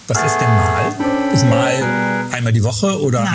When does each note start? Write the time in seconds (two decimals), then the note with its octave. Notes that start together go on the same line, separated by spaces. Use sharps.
0.15 A3 B3 G#4 F6 A6
1.00 C#4 D4 A4 C5 G5 B5 D6
1.47 C5 C#5
1.81 B2 G3 G#4 A#4 B4